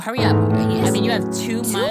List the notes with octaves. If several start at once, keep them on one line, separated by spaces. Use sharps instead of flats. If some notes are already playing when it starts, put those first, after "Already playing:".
E2 G#2 D#3 A3
A2
A2 F#3 C#4 G#4 B4